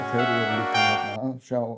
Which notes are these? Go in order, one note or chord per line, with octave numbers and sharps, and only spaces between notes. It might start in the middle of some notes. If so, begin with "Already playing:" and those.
Already playing: G#3 C#4 F#4
E5 F#5
A#3 D4 F#4
F5 G5